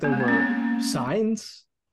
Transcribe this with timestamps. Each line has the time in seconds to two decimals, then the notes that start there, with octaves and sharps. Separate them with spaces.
0.04 B3
0.12 G#3
0.20 A#3
0.28 C#4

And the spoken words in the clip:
there were signs